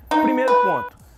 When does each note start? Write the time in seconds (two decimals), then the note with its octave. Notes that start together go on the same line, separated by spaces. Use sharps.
0.11 D#4
0.48 B4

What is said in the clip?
primeiro ponto.